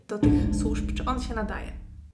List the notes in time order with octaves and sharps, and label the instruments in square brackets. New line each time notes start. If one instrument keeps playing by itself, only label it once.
[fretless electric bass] D1 A#1 G#2 D4